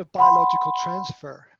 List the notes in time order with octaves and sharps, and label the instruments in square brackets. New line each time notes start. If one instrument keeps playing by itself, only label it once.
[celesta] F#5 B5 C6